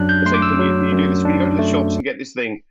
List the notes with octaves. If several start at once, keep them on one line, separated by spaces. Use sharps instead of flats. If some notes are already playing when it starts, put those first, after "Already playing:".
Already playing: F#2 F#3 D4 F#6
G6
A3 C6
D6
E6
F#3
F#2
D4
A3